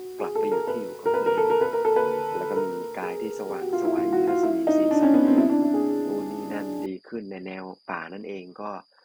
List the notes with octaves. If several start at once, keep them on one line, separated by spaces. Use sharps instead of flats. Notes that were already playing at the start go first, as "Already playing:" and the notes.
Already playing: F#4
G#4
A4
A#4
B4
A#4
B4
A#4
A4
A#4
B4
A#4
A4
B4
A#4
G#4
G4
F#4
F4
E4
F4
F#4
F4
E4
D#4
D4
C#4
B3
C4
E4
D4
E4
G#4